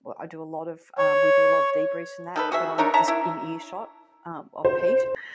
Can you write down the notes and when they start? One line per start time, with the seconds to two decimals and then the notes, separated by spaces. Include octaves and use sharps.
0.98 C#5
2.36 D#3 A4 B4
2.52 F#4 G#4 E5
2.78 D4 D#4 A#4 C#5
2.94 C#5 E5 A5 A#5
3.08 E4
4.65 C5